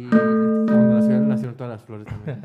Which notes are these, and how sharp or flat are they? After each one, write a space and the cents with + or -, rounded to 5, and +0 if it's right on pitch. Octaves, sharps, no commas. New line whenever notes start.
A3 +5
A3 -25